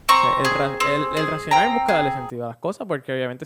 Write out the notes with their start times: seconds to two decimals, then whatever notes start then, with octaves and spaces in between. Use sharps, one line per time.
0.09 C4 A#5 C#6
0.45 G#4
0.80 C4
1.17 G#4
1.51 C4 G5 A#5
1.88 G#4